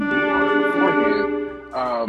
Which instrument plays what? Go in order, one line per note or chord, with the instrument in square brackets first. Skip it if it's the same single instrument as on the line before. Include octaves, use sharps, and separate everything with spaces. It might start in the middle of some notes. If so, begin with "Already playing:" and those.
Already playing: [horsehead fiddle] D4
[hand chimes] G4
G#4
[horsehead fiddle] D4 [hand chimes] G4
[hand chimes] G#4